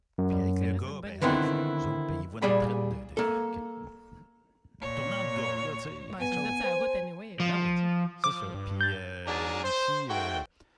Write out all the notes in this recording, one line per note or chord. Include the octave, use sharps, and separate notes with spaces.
F#2
D3 D#3 B3 C4 E4
A#2 G3 G#4 D5 B5
A#3 A4
A#2 C#5
B3 G#5
C5
F3
F3 D6
G2
G6 A6
G#2 F#3 D4 G#4 A#4 A5
C5
G#2 A3 F#4 G5